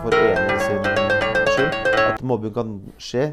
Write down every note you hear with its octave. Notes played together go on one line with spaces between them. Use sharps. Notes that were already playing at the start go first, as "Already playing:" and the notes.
Already playing: E3
A2 A#4
C5
G3
C#5
A2 C5
C#5
C5
G3 C#5
C5
C#5
A2 C5
C#5
C5
A2 C#5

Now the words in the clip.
for enere sin skyld. At mobbing kan skje.